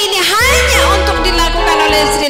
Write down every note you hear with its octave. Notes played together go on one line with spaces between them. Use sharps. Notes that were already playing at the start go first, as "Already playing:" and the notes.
C#2 B4 C5
E4 B4 C#5 G#5
D#1 A#3
G2 F#4 G#4 C5 C#5 A5 B5
F#1 F3 A#3 C#4 D4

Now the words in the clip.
ini hanya untuk dilakukan oleh istri